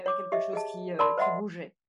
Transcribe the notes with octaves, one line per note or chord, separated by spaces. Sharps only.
C#5 D6
G4 D#5 E5
G#4 D#5 A5
A#4 D5 A5 B5 C6
C5 D#5 E5 F#5 C6